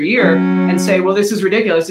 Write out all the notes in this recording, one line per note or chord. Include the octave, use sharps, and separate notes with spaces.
F#3 C#4